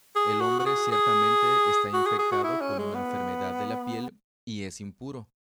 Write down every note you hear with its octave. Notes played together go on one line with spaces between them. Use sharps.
G#4
F#4
F#4
G#4
G#4
F#4
G#4
G#4
F#4
E4
C#4
G#3
B3